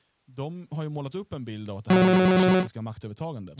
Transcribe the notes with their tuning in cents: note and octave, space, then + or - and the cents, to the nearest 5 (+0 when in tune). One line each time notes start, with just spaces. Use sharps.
F#3 -5